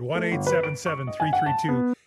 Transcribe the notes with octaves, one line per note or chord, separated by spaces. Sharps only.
A3
G1
B4
D7
C#6
D#5
G#5
F#5
A5
B3